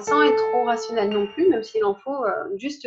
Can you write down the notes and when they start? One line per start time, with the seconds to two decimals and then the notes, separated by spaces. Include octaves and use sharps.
0.07 A4
1.11 F7